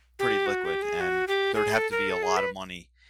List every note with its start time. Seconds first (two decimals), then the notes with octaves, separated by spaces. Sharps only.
0.19 G4
0.46 F#4
0.65 G4
0.82 G#4
1.01 F#4
1.28 G4
1.55 G#4
1.73 A4
1.91 A#4
2.10 A4
2.23 G#4
2.37 B4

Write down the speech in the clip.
pretty liquid and there'd have to be a lot of money